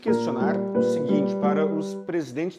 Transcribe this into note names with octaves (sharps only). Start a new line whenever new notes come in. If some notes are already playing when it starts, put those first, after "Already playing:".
A#2 A#4
G3
A#2 B4
G3
G3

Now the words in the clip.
questionar o seguinte para os presidentes